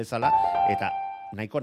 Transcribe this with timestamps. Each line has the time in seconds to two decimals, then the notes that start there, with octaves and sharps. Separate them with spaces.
0.22 A5
0.33 G5
0.44 F5
0.55 G5